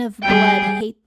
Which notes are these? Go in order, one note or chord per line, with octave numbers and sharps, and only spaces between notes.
G3 G#4 G5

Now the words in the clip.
of blood hate